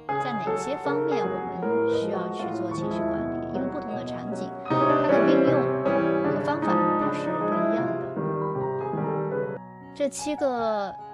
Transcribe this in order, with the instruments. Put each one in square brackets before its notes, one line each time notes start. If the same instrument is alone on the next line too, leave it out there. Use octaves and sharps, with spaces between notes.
[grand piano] C#3 G#4
F#3 A4
C#3 A#4
G#4
F#3
A2 A#4
B4
F3 G#3
F#4
A2 F4
F3 G#3
E4
B2
F#3
B2
F#3
C3 D#4
C#4
D4
E3 G3 C#4
C4
C3 C#4
E3 G3 C#4
C#3 D4
F3 G#3 D#4
C#3 D4
D#4
F3 G#3
E4
C3 F4
D#3 G3
C3 G4
G#4
D#3 G3
A4
C#3 B4